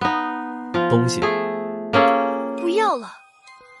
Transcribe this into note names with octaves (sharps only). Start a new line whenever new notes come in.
B3 D#4
F3 F4
A3 G#4
A#3 C#4 G#4 A4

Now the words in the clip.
东西，不要了！”